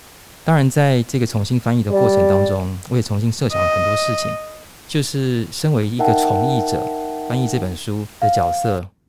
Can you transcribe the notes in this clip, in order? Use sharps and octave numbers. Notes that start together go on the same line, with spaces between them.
G3 D5
D#5
D#4 A#4 E5 F#5 G5 A5
F5